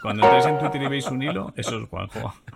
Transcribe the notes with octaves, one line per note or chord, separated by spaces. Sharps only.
A#4 C#5 F#5 A#5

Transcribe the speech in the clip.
Cuando entráis en Twitter y veis un hilo, eso es Juanjo.